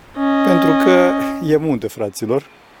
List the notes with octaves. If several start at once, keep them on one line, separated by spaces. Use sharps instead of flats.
C#4 D#5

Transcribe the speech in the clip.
pentru că e munte, fraților.